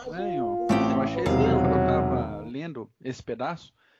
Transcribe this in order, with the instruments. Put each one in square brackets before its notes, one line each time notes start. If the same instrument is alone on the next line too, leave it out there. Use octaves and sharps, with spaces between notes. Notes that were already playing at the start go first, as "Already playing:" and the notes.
[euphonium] F4
[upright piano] A1 [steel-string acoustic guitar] A3 C4 G4
[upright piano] E1 C3 [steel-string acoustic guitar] D#3 F5 [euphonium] F#3